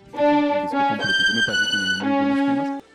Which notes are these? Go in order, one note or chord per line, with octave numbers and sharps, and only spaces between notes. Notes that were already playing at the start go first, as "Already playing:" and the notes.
D4
C#4
G6
F#6
C#4